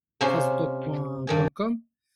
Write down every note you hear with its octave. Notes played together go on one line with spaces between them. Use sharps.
C3 G#3 C#4 F4 C5 C6
G2 D#3 G#5